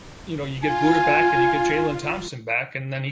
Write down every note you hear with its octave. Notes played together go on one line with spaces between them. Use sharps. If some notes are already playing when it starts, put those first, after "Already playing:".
F4 G#5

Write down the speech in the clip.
you know, you get Budda back and you get Jalen Thompson back, and then he